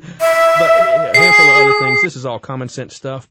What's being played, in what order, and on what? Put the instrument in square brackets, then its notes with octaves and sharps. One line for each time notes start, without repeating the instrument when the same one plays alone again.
[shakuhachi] E5
[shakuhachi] G#4 [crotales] C7